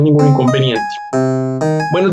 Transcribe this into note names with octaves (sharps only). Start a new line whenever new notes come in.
C4
D#5
G#5
C3
D#3
G#5